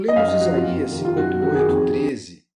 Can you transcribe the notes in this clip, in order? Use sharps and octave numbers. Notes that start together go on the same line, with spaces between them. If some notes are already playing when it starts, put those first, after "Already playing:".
D#5
F#2 F5
D#5
F3 F#4
F4
F2
C3 D#3
F4
F#2 F#4
D#3 F#4
G#4
F2
C3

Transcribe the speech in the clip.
lemos Isaías 58, 13